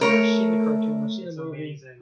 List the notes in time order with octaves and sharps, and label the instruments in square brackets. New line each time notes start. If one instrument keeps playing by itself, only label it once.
[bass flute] A3 [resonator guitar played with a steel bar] A#4 C#5